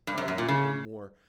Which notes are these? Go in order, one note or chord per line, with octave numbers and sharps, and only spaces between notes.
G2
F#2
F#2
A#2
C#3